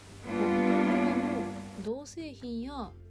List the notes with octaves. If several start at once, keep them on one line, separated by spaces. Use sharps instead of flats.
G3 A#3 B3 D4 F4